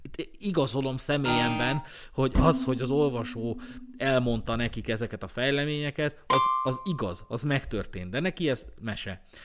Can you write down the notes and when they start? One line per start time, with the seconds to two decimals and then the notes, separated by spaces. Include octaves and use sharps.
1.25 D#3 D4 A#4 G5 F6
2.35 B3 C4
6.30 C6 D6